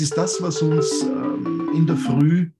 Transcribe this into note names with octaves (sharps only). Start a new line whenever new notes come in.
A4
G4
A4
A4
G4
D4
C4
D4
E4
E4
D4
C4
A#3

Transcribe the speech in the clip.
ist das, was uns ähm, in der Früh